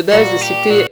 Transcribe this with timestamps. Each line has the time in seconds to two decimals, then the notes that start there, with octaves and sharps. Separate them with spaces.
0.11 A#2 G3 A#3 F#4
0.41 G4
0.70 A#2 F#4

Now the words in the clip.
base, c'était